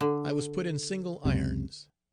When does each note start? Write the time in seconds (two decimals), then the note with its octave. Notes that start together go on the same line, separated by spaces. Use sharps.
0.01 D3
1.25 C#2 F#2 C3